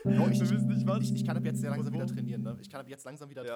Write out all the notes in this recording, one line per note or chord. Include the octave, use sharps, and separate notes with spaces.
C3 G3 G#3 A#3